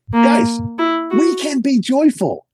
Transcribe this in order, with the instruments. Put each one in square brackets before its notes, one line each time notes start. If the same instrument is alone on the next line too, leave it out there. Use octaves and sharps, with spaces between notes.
[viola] A#3
E4
F#4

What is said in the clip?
guys, we can be joyful.